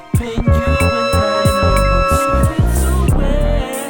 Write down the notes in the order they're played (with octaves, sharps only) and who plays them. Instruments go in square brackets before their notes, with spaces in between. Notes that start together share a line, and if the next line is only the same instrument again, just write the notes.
[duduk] C#5 [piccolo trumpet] E6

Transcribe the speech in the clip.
pain you and I